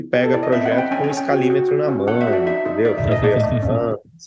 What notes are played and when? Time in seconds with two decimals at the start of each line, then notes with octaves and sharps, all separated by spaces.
0.14 G4
0.24 A4
0.33 E4 D5
0.43 D#5
0.52 C4 E5
0.66 F#5
0.72 C4
0.78 G5
0.91 C#4 G#5
1.04 G#5
1.11 C#4
1.17 G5
1.30 F#4
1.50 F#4
1.69 F#4
1.88 C#4
2.07 A3 F#5
2.21 E5
2.27 F#4
2.33 D5
2.46 D#4 E5
2.65 D#4
2.85 D#4 D5
2.98 E5
3.05 D#4
3.11 D#5
3.24 A3 D5
3.43 A3
3.63 C#4